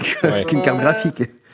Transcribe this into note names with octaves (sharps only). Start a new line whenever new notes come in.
F#3
E3
E3
F#3
A3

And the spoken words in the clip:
qu'une carte graphique.